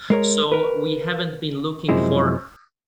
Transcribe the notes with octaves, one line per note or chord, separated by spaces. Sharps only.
G#3 A#4 C#5
A#4 B4
F#2 C3 F3 G#3 E4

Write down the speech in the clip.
So we haven't been looking for